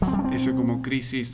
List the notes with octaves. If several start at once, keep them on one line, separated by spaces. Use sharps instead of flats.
F#3
C4
G3
C#4
C4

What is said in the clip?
ese como crisis